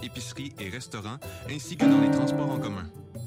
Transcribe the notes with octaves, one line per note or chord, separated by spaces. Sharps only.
D3 D#3 G3 C4 C#4 D#4